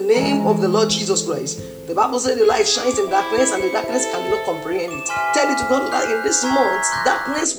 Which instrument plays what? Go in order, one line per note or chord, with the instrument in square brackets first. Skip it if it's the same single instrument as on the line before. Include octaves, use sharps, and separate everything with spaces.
[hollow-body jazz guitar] E3 G#3 A#5
[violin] G#4
D6
E4
C#7
A4
[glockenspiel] D6 E7
G#5 C6 F6 B6 D#7
F#6 G6 C7 F7
A#5 C#6 E6 G#6 B6
C6 D6 F#6 G6 A#6